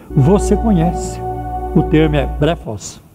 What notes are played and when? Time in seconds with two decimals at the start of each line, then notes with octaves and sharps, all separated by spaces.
0.10 A#1 D4 F#4 F#5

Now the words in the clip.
você conhece. O termo é brefos,